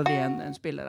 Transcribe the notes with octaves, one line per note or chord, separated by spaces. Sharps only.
F#4